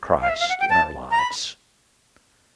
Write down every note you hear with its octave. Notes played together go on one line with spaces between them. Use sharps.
F5
E5
F5
F#5
G5
A5
A#5
B5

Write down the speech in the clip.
Christ in our lives,